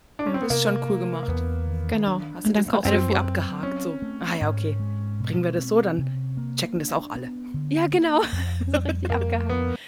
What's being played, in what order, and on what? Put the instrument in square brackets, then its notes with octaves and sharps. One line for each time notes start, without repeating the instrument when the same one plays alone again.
[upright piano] D4
C#4
C4
B3
[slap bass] C3 [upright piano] A#3
[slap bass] A3
[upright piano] A#3
[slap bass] E2 [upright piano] B3
[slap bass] D#3
D4
A3
[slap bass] F#2 [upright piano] C4
[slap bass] F#3
[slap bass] C4 [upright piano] C#4
[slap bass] A3
G#2
G#3
B2
C4
C3
A#3
D4
B3
D3
A#3
F2
G3
[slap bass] F2 [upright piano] A#3
[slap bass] F3 [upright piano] B3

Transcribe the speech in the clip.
Ja. Das ist schon cool gemacht. Genau. Hast und du dann das auch kommt so irgendwie abgehakt? So, ah ja, okay. Bringen wir das so, dann checken das auch alle. Ja, genau. so richtig abgehackt.